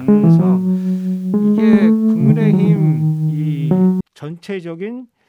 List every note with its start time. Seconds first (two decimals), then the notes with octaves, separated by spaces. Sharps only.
0.08 G#3
0.24 E3
0.39 F#3
1.34 G#3
1.58 A3
1.73 G#3
1.81 A3
2.20 C#3
2.29 D#3
2.41 G#3
2.53 F#3
2.64 E3
2.76 D#3
3.71 F#3